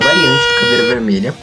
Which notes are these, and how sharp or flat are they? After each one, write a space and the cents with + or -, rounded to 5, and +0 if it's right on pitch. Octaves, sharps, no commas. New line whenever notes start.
A#4 +40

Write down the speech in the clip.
variante do Caveira Vermelha.